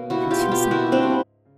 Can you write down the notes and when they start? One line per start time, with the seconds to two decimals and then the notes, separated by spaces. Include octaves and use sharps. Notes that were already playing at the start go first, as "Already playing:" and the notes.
Already playing: B2 A#3
0.10 G3 E4 F#4
0.31 F4 G4
0.41 B2
0.51 F4 G4
0.71 A#3 E4 F#4
0.92 C4 D4
1.03 G3